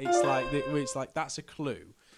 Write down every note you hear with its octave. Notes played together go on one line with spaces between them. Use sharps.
F4
D5
C5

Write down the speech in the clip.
It's like it's like that's a clue,